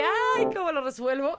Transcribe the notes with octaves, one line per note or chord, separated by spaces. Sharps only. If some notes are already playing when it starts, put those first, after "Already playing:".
Already playing: A4
D2 C3 G3 C4